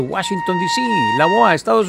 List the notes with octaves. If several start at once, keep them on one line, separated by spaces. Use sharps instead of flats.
A#5
A#5
A#5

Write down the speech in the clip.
Washington, D.C., La Boa, Estados